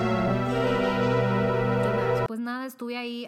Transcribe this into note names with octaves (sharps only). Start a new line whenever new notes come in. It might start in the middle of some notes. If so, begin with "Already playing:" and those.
Already playing: A#2 F#3 A3 E5 F5
B2 G3
A#4
B4
A#4
B4